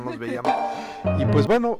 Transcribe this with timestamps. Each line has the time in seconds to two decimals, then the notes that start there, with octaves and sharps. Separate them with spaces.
0.45 D3 A#3 G5
1.04 F#2 D#5
1.24 A2 G#3